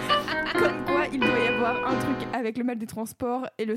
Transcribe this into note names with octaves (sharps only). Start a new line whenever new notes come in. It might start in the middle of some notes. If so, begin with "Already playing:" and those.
Already playing: B2 G#3 C4 D#4
D5
D#4
B2 G#3 C4 D#4 F4
F4
B2 G#3 C4 D#4 B4
B2 G#3 C4 D#4